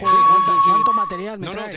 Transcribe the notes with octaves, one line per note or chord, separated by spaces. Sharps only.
C#6